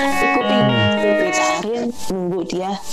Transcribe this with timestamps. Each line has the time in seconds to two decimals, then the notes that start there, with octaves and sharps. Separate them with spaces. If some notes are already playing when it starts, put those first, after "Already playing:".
Already playing: C#4
0.12 F#4
0.41 G#3
0.69 A#4
0.97 D#4
1.27 F#4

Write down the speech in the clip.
ikuti hmm. Dita Arin nunggu dia